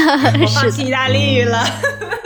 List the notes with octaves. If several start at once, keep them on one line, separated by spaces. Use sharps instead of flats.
A2
G#2